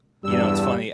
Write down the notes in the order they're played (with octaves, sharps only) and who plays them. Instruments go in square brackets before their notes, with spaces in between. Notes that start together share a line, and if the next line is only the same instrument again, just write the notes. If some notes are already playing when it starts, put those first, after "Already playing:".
[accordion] E2 G2 E6 [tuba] G3